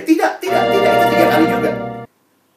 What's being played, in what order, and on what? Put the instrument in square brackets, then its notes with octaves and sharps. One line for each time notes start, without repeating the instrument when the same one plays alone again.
[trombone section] C2 B2 A#3 [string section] D5 F5 A#5